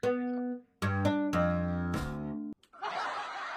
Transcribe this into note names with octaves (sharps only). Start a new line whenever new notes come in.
B3
G2
D4
F2
D2